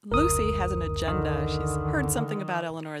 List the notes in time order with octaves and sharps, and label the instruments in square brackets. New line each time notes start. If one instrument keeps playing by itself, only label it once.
[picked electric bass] F#1 D2 [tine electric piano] A#4 D#6
[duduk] D3 [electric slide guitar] D#3